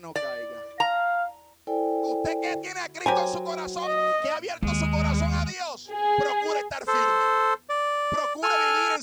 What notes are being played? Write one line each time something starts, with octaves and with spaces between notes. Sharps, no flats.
D5
F5 A#5
E4 A4 C5 D5 G5 G#5
F#3 G4 A#4 C5 G#5
D#5
D#2 G#3
G#4
A4 C5
D5
A4 G#5 F6